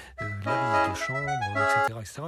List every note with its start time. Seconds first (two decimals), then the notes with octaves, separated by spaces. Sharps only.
0.18 E5
0.46 C#4 E4 G#4 D#5
0.73 D#5
1.01 E5
1.14 E5
1.27 F#5
1.41 G#5
1.55 C#4 G#4 E5